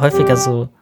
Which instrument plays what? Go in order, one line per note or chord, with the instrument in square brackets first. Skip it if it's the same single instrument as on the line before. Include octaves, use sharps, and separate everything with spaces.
[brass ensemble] F2 C3 G3 G4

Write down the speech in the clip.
häufiger so